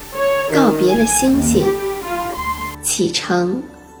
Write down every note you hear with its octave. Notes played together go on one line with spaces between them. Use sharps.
C#5
D#3
G#5
D#2
G4
F4
C6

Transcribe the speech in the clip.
告别了星星，启程，